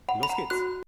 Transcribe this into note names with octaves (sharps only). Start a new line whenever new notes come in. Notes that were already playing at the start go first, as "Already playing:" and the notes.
F#5 B5
B5
F#5 A#5
F#4 F#6